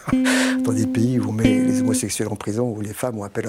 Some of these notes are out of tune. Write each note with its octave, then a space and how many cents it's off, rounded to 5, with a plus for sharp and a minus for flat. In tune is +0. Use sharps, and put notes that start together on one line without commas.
C4 -25
C4 -40